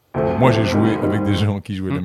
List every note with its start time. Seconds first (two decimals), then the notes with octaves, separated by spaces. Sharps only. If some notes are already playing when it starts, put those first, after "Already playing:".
0.14 D2 C3 F3 A3
0.43 D2 C3 F3 A3
0.72 G#2 D#3 G3
1.02 G#2 D#3 G3